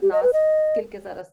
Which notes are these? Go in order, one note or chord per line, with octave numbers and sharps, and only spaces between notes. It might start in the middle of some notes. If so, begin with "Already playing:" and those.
G4
D#5
B4
D#5